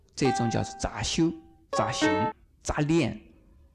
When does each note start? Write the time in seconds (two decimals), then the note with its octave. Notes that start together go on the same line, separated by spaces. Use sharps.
0.25 G4
1.73 G4 C#5
2.01 D#4 A4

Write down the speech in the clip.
这种叫做杂修、杂行、杂练，